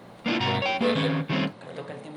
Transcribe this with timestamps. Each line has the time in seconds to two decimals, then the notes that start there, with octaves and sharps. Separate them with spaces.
0.26 A#3 B3 D4 E4 F4
0.40 G#2 C3 F#4 A#5
0.62 C#5 G5
0.81 A#3 G#4 A4
0.95 D#3 C4 C#4
1.30 D#3 F#3 G3 A3 C4 C#4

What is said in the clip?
Buen, buen lema. Toca- toca el tema.